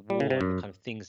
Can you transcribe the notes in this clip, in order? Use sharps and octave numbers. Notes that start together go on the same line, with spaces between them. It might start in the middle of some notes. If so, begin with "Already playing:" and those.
G3
C#3
C3
F#2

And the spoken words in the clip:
war and the kind of things